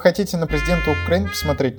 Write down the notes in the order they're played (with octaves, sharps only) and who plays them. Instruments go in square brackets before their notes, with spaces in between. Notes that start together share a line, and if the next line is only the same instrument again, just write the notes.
[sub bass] G#1 [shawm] F4
[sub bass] F2
[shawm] G#4
[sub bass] E2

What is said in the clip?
хотите на президента Украины посмотреть,